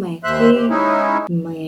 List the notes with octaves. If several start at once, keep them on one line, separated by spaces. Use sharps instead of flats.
D#2 C5 E5 F#6
G4
G#3 C#4 D#4 E4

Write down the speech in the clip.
mà khi mà